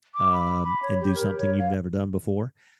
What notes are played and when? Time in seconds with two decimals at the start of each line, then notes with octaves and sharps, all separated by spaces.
0.14 D6
0.33 B5
0.64 B5
0.83 C#5
1.01 G4
1.15 A#4
1.38 C#5
1.59 F5